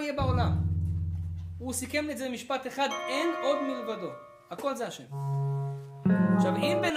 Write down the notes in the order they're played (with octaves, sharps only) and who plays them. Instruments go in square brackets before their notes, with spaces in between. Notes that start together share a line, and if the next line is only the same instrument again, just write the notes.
[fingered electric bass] G#1 F2 D#3
[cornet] F4 [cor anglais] D#5 [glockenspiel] C#6 C#7
[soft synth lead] D5
[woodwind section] C#3
[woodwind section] A2 F3 [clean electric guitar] F#3 G#3
[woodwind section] A2 E4 G#4
[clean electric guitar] D5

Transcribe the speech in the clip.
יהיה בעולם. הוא סיכם את זה במשפט אחד, אין עוד מלבדו. הכל זה השם. עכשיו, אם בן